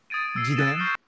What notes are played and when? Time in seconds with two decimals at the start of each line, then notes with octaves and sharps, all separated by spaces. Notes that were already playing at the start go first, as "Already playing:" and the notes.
0.10 D#6 G#6 A6 D7 D#7
0.36 E6 C7
0.56 E6 F#6 G#6 A6 D#7 E7
0.79 C#6 F6 G6 A#6 C7 D#7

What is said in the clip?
自伝